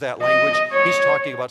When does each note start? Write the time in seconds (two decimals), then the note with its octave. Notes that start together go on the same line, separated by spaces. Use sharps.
0.22 D#5
0.73 C#5